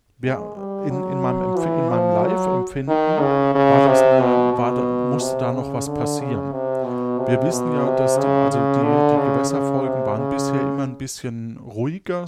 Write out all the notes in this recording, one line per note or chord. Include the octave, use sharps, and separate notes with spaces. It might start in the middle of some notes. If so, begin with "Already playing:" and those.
G#3
G3
F#3
E3
F3
F#3
D#3
C#3
C#3
C3
B2
B2
C3
C#3
D3
C#3
C3
B2
C3
B2
C3
C#3
C#3
D3
C#3
C#3
C3
C#3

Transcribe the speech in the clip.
wir in, in meinem, Empf in meinem Live-Empfinden war das eine, war da, musste da noch was passieren. Wir wissen ja, dass die, also die, die Gewässerfolgen waren bisher immer ein bisschen ruhiger,